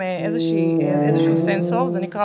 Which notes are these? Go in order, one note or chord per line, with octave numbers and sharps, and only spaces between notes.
E3
D3
E3
F3